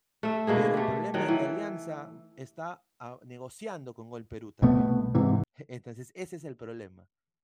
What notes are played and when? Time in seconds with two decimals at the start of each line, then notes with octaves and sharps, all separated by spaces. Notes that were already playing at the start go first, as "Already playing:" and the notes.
0.23 A3 E5
0.47 B2 G#3 A#3 G#4
0.74 A3 G4
1.14 D#3 F#3 G5
1.28 E3
4.62 C2 B2 A3 B3
5.15 G#2 C3 E3